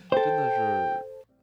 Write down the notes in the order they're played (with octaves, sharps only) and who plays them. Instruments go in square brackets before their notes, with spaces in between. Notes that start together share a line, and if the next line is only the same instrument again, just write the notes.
[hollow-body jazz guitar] A4 C5 [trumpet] G5